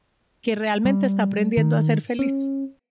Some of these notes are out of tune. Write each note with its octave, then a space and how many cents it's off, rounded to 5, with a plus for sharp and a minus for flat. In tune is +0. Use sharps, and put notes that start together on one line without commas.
G3 +0
D#3 +0
C#4 -25